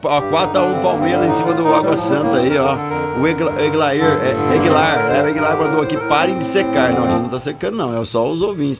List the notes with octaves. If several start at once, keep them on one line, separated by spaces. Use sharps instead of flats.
G2 G4
D3 D#4
D3 D4
G2 C4
G2 A#3
C4
D3 G3
A2 D#4
A2 F4
A2 D#4
A2 G3
A2 F3
G3
A2 A#3
F2 C4
A#4
D3
A#4
D3 A4
F2 A#4
F2
D3
G2
D3
D3
G2 A4
G2
D3
C4
G2 A#3
D3 C4
D4
D3 A#4
G2 C5
A#4
G2
A#4
D3 G4
A2 A#4
A2 C5
A4
A2 A#4
A2 C4
A2
A2
F2
D3
F3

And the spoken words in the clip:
ó 4x1 Palmeiras em cima do Água Santa aí, ó. O Egla- Eglair, é. Eglar, é, o Eglar mandou aqui, parem de secar. Não, a gente não tá secando, não, é só os ouvintes.